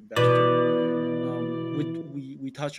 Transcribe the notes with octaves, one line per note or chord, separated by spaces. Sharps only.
B2 E3 D5